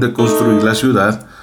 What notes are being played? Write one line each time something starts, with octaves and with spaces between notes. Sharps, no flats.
A3 D#4